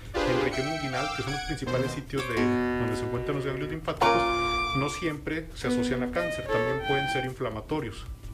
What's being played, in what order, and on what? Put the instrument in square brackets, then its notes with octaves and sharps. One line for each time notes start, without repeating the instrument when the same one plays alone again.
[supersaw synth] D4 F4 G4 G#4 B4 C5
E5 G5 C#7
F5 G5 D6 E6
F#5 G#6 D7
D#2 B2 C5
[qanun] C5 C#5 D6
B2
[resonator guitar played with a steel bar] A#2 F4 A#5 [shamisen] A#3 C#4 [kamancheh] D6
[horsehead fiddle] B3
D#5
A4 C#5
G5